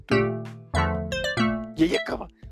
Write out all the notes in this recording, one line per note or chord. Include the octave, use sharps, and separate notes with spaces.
A#2 A3 G4
E2 D3 F3 A3 E5
C5
D5
A#2 A3 E5
E5